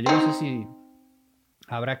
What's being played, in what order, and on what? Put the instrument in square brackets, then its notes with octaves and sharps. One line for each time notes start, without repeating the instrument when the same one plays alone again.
[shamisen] C4 D#4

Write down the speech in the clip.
Yo no sé si habrá